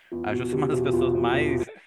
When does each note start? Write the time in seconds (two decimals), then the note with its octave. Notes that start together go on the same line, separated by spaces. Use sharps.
0.12 E2 F4
0.32 B2 F#4
0.52 E2 G4
0.73 E1 F#4
0.93 E2 F4
1.14 E1
1.34 E1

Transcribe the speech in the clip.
A Jusce é uma das pessoas mais